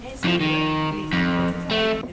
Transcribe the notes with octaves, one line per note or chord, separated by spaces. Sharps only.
F2 F3
D#3
F2
A3